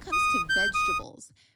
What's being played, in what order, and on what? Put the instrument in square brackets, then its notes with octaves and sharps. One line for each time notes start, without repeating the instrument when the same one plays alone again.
[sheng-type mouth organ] D#6
G6
D#6